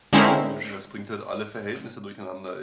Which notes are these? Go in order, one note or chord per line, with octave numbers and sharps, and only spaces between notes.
D3 G#3 C4 C#4 E4 A#4